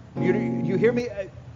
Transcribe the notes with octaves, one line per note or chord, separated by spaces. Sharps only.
C3 F3 A#3 C#4 F4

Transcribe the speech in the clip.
You, you hear me?